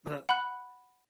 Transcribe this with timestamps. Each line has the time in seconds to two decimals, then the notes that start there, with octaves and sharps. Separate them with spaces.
0.29 F#5 B5 F#6